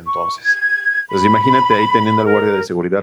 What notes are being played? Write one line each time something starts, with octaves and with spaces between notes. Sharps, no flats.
C#6
G#6
B5
A#4